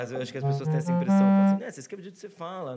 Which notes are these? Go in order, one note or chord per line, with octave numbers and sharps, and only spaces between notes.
C#3
D#3
F3
G3